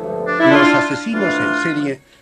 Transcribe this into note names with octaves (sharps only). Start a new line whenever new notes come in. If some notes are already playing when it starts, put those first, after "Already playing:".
Already playing: G2 D3 F3 A3
D4
E4
D4 F4
F2 E3 A3 D4 F4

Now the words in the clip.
Los asesinos en serie